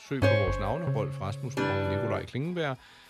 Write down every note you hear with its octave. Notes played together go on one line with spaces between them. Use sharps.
G#2 C#4 C5 C#5
G1
C#3
E3 G3 D4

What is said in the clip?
Søg på vores navne, Rolf Rasmussen og Nikolaj Klingenberg.